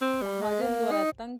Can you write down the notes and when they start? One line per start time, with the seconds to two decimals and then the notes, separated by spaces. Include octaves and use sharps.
0.01 C4
0.22 G3
0.41 G#3
0.62 A#3
0.91 D#4